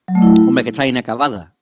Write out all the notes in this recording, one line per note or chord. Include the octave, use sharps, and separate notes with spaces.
F#3
A3
E4